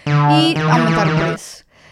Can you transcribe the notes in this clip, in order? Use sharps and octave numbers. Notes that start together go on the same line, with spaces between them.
D3
D#3
E3
E3
D#3
E3